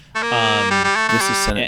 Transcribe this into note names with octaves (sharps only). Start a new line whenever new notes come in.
A3
A#3
G3
G3
A3
A3
G3